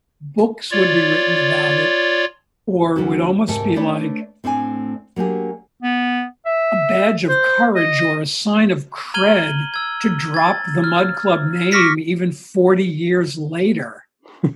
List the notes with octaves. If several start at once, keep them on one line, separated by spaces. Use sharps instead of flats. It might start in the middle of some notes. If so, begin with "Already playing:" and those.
F4 C#5 D5
D2 D3 F#3 C#4 F#4
D2 G#2 C3 A4 A#4
A3 D4 B4 C#5 D5
A2 C4 D4 C5 G#5
F#3 A#3 D4 G4 G#4
B3
E5
C5
D#5
A#5 F6 G#6 D#7 F#7 G7
E6 G#6
G#6 A6
F6
C#6 D6 F6 A#6 B6 C#7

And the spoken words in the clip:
books would be written about it or would almost be like a badge of courage or a sign of cred to drop the Mud Club name even 40 years later.